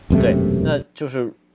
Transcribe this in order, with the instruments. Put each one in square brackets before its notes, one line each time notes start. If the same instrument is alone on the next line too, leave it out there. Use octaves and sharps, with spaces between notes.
[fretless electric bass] E1 F#2 C3 A3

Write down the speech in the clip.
对，那就是